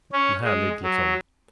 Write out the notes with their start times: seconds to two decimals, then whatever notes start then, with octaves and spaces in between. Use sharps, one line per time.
0.13 C#4
0.44 G#3
0.83 F#3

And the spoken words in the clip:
En härlig liksom